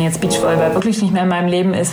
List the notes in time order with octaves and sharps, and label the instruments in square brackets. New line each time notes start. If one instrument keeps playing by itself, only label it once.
[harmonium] A2 E3 A#3 C#4